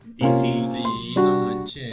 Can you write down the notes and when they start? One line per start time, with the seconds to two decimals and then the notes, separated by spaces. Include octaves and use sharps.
0.21 C3 A#3 C#4 F4
0.85 C6
1.16 G3 D4 F#4